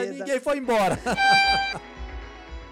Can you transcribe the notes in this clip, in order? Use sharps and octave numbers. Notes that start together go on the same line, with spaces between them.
G5